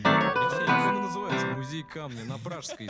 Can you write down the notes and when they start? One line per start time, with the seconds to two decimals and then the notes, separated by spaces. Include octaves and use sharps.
0.05 D#3 F#3 A3 C4 D5
0.21 C#5
0.36 B4
0.52 C5
0.67 C3 E3 G#3 B3 B4
1.30 C3 E3 G3 C4